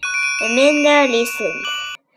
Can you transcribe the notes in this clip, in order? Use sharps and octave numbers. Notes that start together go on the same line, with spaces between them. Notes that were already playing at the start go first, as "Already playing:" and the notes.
C#6 F#6 D#7
D7
D#7
E7
F7
F7
F7
D6 F#6 F#7